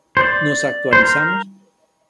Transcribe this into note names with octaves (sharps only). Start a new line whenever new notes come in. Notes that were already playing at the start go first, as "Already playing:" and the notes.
C5
D5
C5
A#4